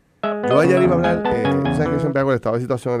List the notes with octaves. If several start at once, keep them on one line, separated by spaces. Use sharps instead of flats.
G#3 E5
B3
D#5
C#3
E5
E2
G#3 G#5
B3 A5
C#3 G#5
E2 G#5
E3